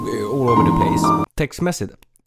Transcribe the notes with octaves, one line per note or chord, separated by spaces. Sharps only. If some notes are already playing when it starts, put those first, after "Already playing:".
Already playing: C6
C6
E2 D3 A#5
A#5
D6